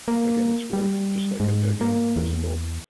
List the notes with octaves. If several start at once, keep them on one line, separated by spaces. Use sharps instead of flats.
A#3
G3
G#2
A#3
E2